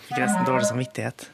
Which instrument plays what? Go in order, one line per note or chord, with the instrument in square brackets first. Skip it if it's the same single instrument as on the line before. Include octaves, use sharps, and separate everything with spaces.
[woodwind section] B3
G#3
F#3
F#3
G#3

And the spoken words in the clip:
Fikk nesten dårlig samvittighet.